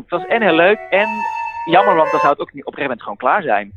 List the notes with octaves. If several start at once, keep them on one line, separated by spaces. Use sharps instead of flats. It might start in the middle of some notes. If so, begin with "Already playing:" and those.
F#4
E5
A5 A#5
B4 D5 B5 C#6
C5 C#5 A5 C6